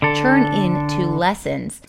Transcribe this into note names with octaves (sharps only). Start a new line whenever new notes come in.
D3 A4